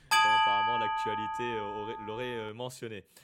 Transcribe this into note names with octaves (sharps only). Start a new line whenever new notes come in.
A5 D#6 G#6 D7 F#7